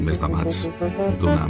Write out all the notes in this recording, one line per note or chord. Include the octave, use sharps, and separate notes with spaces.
F3
E3
E3
E3
F3
G3
D4